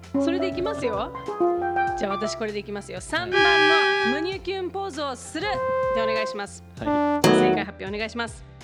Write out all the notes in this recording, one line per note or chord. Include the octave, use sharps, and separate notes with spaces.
C#4
E5
D5
B4
C6
G#4
F4
G5
G5
G#5
D6
E5
G4 G#5
C5
D4
D#3 F#3 A3 B3